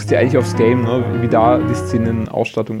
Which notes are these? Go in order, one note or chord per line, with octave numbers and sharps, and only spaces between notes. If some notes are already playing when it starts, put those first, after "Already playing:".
Already playing: G#2
F4
F#2
F3
B3
F#4
A#2
G#2 A#3
F#2 F4
F2 D#3
F#2
D#3
C#4
F#4
C#5
F#3